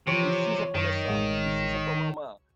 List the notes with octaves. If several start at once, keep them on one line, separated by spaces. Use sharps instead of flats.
C3 E3 F3 C#5
F#2 D#3
A1 G#3